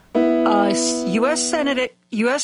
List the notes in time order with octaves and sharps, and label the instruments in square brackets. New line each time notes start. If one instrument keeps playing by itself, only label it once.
[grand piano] B3 E4